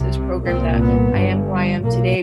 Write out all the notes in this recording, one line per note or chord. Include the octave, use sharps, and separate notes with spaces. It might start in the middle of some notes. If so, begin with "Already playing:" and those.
Already playing: C2 C3
C2 A#2 C4
B3
G1 G2
B1 A#2 A#3